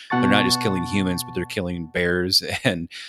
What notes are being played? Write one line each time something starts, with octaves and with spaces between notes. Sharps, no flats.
B2 F#5 A5 C#6 A6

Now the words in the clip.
they're not just killing humans, but they're killing bears and